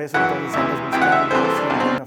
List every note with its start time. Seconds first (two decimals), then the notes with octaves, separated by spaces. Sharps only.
0.14 F#2 E3 F#5
0.53 D2 C3 E3 E5
0.92 D2 C3 E3 G5
1.02 F#5
1.12 E5
1.31 C2 C3 E3 C5
1.44 A4
1.57 D4
1.70 C2 B2 D4
1.80 C4